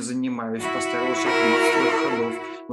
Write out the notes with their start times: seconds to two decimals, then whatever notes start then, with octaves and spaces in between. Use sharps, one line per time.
0.62 E4 F#4
1.26 A#4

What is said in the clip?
занимаюсь, поставила шахмат с трех ходов в